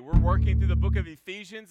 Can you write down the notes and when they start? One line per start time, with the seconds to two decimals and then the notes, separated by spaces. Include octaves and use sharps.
0.13 A1 D2